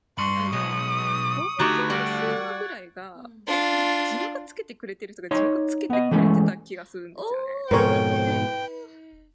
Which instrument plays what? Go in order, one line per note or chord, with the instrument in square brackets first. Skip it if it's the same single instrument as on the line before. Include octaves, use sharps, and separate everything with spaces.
[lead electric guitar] G2 [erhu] C6 [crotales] C#6 C#7 F#7
[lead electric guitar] B1 [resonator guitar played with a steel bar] G#3 [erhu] D#6
[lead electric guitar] D3 A3 [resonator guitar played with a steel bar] D#4 F#4 G4 [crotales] F#6 G#6 A6
[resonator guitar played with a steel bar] G3 F#4 [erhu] F#5 [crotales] D7
[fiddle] D4 F4
[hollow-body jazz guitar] D#4 C#5 C6
B3 D#5
E3 G#3 A3 C#4
[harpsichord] F2 C#4 [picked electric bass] G#2 B2 [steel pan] A#4 C5 C#5 [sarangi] G5